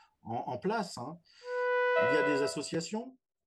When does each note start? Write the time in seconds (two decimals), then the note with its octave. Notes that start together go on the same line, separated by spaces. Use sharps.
1.44 B4
1.96 E5